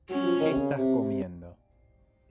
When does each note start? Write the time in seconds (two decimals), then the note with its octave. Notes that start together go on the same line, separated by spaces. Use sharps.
0.09 F#3 C#4
0.24 F3
0.40 D#3
0.50 C3
0.55 C#3
0.78 C3
1.01 C3